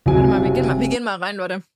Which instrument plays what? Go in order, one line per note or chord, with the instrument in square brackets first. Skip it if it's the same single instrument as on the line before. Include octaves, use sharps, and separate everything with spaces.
[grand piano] F#1 F#3 G#5 [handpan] C3